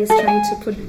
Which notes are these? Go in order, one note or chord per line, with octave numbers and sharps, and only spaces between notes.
A4
D#5
G#5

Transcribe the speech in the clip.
is trying to put